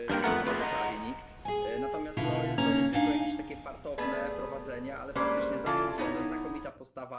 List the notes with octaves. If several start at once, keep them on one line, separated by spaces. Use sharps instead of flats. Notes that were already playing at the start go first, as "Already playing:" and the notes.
G2 D3 A#3 A#4 G5
F2 A3 A#4 B4 F#5
F4 G#4 B4
D#5 F#5 A#5
G#4 G#5
B2 D3 E4 F4 B4
D#2 C#3 A#3 C#4 A#5
D4 D#4 F5 G5 G#5
G3 A3 B3 G#4 B4
G3 G#3 A#3 C#4 B4 C5
C#3 E3 F4 A4
B3 D#4 E4 C#5